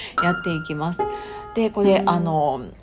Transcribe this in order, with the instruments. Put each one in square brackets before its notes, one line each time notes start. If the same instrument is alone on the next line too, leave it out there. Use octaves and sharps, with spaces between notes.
[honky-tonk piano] F6
G#4
G3